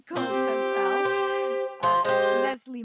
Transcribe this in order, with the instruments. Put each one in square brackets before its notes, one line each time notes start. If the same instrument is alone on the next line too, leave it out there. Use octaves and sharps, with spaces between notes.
[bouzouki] C4 C5 [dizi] F4
[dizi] G4
[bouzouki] C5
[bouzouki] F3 F4 [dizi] C6
[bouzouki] G#3 G4 [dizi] C5